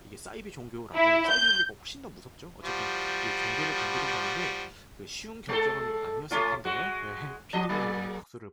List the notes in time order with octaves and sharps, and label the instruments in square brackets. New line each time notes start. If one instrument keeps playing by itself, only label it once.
[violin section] E4
G6
[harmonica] F3 G3 F#4
[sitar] G#3 A4
A3 C#4 F4
G#3 F#4
F3 D#5
F#3 A#3 G#4